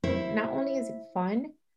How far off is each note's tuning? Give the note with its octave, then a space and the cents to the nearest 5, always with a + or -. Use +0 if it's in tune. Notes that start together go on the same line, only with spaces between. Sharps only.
E4 +0 C5 +25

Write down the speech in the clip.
not only is it fun,